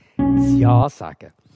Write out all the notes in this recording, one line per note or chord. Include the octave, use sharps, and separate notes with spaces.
B1 C#4
C#4
A#2